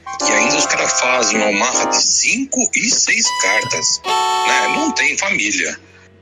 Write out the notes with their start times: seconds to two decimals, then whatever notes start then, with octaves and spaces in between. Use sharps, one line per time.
0.06 G5 C6 C#6
0.21 C#4 D4 F4 G4 C5 D5
0.64 C5 E5 F5 G5 C#6 D#6
1.33 A3 C4 C#5 C#6 D#6 F#6
1.52 B4
1.74 C4 D#4 F4 G#4 A#4 D5
3.25 B5
4.04 F#4 A4